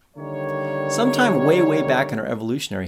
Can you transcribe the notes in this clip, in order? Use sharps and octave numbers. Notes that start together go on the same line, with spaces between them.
D3 D#3 G3 A#3 C#5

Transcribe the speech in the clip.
Sometime way, way back in our evolutionary